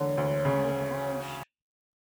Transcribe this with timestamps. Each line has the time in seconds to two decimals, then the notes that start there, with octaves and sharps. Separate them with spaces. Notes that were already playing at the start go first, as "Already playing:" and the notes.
Already playing: E1 D3 C#5
0.17 D2
0.45 C#3